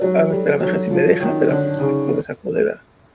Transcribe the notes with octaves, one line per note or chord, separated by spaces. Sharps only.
F#3 C#5
G3 A4
F#3 C#5
F3 F#4
D#3 C#5
D3 C#5
C#3 D#4